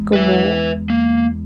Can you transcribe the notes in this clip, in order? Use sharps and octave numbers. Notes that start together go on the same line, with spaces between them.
B4 E5
A#3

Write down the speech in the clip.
Como